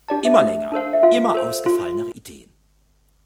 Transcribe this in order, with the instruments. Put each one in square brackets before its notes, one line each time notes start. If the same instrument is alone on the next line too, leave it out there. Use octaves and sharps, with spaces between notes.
[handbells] D4 G4 D5 A5
[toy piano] E5
[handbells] A3
D4 A4 C5 F5
[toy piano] E5
[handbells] F4 [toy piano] F5
[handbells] A4 C5
F4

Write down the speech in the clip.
immer länger, immer ausgefallenere Ideen.